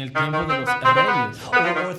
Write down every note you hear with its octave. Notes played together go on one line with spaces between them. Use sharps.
D#3
D#3
C4
B3
C4
C4
B3
B3
F3
D#3